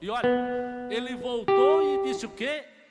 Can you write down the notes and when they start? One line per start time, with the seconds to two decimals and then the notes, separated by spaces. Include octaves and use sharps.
0.24 B3
1.48 G4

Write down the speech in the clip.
E olha, ele voltou e disse o quê?